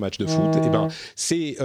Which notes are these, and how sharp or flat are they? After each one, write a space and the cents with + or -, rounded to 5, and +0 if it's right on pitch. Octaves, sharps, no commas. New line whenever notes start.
D#3 +45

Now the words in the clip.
match de foot. Et ben, ces